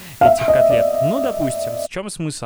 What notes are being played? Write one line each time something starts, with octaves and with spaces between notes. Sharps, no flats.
F5
E5
D#5
D5